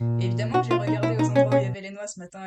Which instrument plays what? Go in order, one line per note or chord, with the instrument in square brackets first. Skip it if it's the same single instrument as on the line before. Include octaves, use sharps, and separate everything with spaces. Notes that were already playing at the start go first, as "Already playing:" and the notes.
Already playing: [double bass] A#2
[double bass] B2 [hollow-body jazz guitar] F#4
[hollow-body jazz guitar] F4
D#4
E4
D#4
C#4
C#4